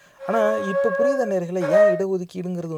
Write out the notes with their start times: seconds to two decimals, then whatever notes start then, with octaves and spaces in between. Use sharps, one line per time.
0.20 C#5
1.61 C#5
1.70 D#5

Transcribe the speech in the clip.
ஆனால் இப்போ புரியுத நேர்களை ஏன் இடஒதுக்கீடுங்கிறது